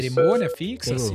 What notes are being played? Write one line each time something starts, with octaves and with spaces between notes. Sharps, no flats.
B4